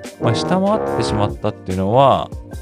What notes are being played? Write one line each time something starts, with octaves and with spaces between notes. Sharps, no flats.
E2 D#3
C#2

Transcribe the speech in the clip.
まあ、下回ってしまったっていうのは、